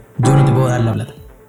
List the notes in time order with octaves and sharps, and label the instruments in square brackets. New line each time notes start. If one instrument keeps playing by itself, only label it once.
[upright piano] A2 E3 G3 C4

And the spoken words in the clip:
yo no te puedo dar la plata.